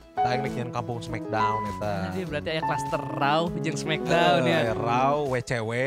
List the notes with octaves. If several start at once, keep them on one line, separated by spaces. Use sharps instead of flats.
G#4 F#5
A3
E3
E3
E3
E3
D#4
G#4
G#3 B5
G#3
F#2
E3
F#2
E3
F#2
E3
C#3 A5
C#3
C#3
D#4
G#3
G#3
C#3
G#3
F#4
B3
E3
B3
F#4
F#4
C#3
B3